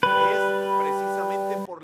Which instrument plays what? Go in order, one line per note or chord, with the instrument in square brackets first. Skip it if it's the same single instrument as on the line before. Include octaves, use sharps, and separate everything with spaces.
[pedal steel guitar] G3 B4